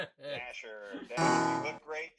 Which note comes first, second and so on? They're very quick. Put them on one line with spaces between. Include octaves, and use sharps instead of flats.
E3 F#2 B2